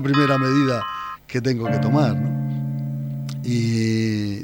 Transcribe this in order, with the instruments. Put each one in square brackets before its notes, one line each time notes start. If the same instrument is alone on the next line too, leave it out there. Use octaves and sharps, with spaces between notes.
[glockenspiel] C6 D#6 E6 G#6 A#6 D#7
C6
[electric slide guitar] C#3 A3 D4 C5 D5 F5